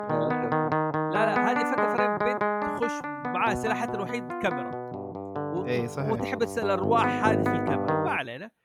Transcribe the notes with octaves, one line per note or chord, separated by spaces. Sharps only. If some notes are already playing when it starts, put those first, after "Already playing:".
Already playing: G#3
D#3
B3
D#3
D#3
D#3
G#3
B3
D4
G#3
G#3
G#3
G#3
D4
D4
D4
B3
B2
B3
B2
B3
F4
B3
B2
G2
G2
D3
G2
D3
G2
G2
G2
G2
G#1
B3
G#1
B3
G2
D#3